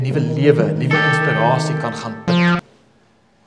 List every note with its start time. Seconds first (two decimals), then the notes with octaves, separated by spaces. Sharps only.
0.13 D#3
0.91 G4 A4
2.28 F3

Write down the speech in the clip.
nuwe lewe, nuwe inspirasie kan gaan put.